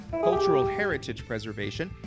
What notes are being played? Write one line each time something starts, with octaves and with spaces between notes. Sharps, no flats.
E4
G#4
G4